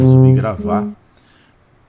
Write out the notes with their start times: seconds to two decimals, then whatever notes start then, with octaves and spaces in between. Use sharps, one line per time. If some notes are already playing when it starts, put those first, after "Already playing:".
Already playing: C3
0.59 G#3